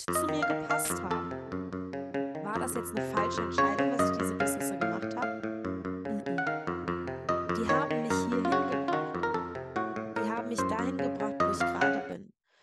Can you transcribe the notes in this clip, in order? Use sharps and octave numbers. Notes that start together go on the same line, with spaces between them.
F2
D#5
D#3
F5
D#3
D#3 F5
F2
F2 A4
C3
F#2
F#2
C#3
C#3
D#3
F2
F2
C3
F2 C5
F2
C#3 C#5
C#3
F#2 D#5
F#2
C#3 F5
C#3
A2 F5
A2
A2 F5
A2
F#2
F#2
C#3
C#3
F#5
D#3 F5
F2
F2
C3
F2 D#5
F2
D#3 C#5
D#3
F#2 A#4
F#2
F4
C#3 F#4
C#3
F4
D#3 F#4
F2
A#4
F2 A4
C3
A2 F#4
A2
A2 A#4
A2
F#2 C5
F#2
C#3
C#3
F2 D#5
F2 F5
C#3 F#5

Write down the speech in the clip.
zu mir gepasst haben. War das jetzt eine falsche Entscheidung, dass ich diese Businesses gemacht habe? Mm -mm. Die haben mich hier hingebracht. Die haben mich dahin gebracht, wo ich gerade bin.